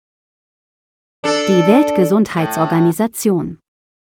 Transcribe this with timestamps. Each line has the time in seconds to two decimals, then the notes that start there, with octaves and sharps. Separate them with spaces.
1.24 D4 A4
2.37 A2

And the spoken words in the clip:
Die Weltgesundheitsorganisation